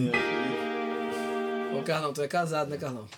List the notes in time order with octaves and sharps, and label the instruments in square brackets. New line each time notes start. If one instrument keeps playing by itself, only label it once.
[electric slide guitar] A#3 [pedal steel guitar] D#4 G#4 [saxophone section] G4 [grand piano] B6 D#7